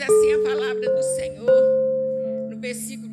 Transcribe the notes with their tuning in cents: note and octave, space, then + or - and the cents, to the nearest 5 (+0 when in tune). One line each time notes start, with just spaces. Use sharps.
A4 -45
C5 +5
C5 +0